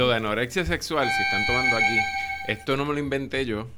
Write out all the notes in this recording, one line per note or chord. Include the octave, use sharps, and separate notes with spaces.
G5 C#7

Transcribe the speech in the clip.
Lo de anorexia sexual, si están tomando aquí, esto no me lo inventé yo.